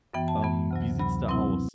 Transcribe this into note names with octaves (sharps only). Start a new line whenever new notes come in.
F#2 E3 B3 G5
A5
F#2 E3 B3
D2 C3 F#3
D2 C3 F#3 B5
B2 F#3 C4 E4